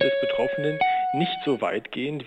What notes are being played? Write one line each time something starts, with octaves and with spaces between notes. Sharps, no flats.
C#5
F#5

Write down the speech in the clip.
des Betroffenen nicht so weitgehend